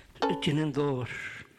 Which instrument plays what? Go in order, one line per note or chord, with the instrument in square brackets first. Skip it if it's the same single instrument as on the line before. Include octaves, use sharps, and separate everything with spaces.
[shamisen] C#4 A4 B4